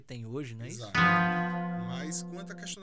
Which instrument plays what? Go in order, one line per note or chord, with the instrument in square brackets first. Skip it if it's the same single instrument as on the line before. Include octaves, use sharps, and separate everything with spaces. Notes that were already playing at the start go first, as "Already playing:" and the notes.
[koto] F3 B3